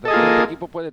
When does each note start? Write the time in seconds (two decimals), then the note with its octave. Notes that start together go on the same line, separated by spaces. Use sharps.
0.05 A4
0.08 D#5
0.11 G#4
0.13 F4
0.16 A#3